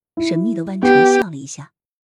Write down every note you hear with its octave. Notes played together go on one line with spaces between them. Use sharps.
E4
B3 G4